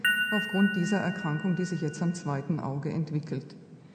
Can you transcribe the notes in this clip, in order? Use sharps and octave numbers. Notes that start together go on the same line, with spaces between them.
F#6 A#6 F7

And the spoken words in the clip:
aufgrund dieser Erkrankung, die sich jetzt am zweiten Auge entwickelt.